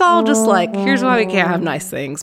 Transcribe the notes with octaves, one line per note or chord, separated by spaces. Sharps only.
A3
G3
F#3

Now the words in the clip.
all just like here's why we can't have nice things,